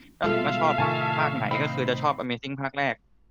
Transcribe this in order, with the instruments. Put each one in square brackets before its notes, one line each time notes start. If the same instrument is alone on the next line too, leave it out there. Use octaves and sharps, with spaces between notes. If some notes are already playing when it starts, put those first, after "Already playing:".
[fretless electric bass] B2 G3 G#3 [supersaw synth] F4 A4 [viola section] E5 F5
[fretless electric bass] A2 C3 D#3 [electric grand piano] G#5 A5 C#6
[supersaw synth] C4 D#4 [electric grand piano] B5 C7